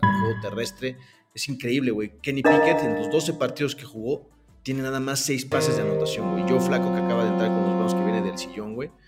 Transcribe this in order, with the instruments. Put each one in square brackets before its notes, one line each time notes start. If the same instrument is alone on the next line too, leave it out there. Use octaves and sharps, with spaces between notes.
[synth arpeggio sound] A2 G3 B5 G#6
[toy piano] D4 A#4 D#5 F5 A#5
[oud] C3 [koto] D#3
[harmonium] F#3 C4 F4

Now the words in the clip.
con juego terrestre, es increíble, güey. Kenny Pickett en los 12 partidos que jugó tiene nada más 6 pases de anotación, güey. Joe Flaco que acaba de entrar con los Browns que viene del sillón, güey,